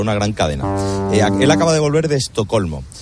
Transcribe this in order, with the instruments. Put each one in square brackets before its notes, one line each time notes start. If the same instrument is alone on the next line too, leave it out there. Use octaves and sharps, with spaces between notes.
[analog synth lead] G2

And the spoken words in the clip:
una gran cadena. Eh, él acaba de volver de Estocolmo.